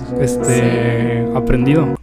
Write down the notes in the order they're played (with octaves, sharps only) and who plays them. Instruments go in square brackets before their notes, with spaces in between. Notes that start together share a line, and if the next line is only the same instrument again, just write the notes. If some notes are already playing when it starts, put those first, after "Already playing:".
Already playing: [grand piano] C2 B2 G#3 C#4 F4
[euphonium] B3
[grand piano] A#2 G3 B3 E4 [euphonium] A#3
[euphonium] A#3
A#3
[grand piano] C#3 F#3 B3 [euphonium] A#3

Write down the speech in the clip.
este aprendido.